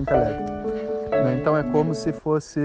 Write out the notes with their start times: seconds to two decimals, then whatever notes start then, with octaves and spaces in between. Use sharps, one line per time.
0.07 E5
0.14 D3 D5 F#5
0.39 G#3
0.64 A3
0.88 A3
1.12 D3 C#5 E5
1.37 D3
1.63 B2
1.87 A3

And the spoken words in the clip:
intelecto. Né? Então é como se fosse